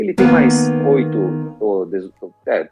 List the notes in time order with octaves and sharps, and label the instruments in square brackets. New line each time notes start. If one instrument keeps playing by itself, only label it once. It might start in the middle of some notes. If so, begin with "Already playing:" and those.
[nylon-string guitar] D#3 A#3 B3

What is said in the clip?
ele tem mais oito, ou, é,